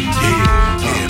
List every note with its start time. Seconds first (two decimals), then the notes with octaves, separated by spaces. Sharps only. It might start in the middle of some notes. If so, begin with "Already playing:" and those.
0.07 D#4
0.14 C4
0.22 F4
0.30 E4
0.38 A3